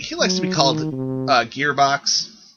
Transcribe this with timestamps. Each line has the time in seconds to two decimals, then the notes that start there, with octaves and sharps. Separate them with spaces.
0.21 F#3
0.57 D#3
0.92 C3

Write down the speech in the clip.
He likes to be called uh, Gearbox.